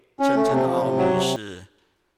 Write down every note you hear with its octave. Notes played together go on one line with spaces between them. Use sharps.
C#4
A3
C3
F3
C3
F#3
C3